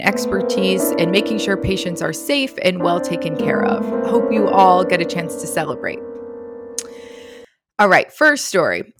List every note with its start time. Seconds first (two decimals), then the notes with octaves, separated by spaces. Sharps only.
0.06 C4
0.12 A3 B3
0.34 A#3 C4
0.57 B3 C#4
0.79 D4 E4
2.80 C4 D4
3.32 B3
3.40 G#3 A#3
3.60 A#3
3.69 A3 B3
3.92 A#3 C4
4.14 B3 C#4
4.36 C4 D4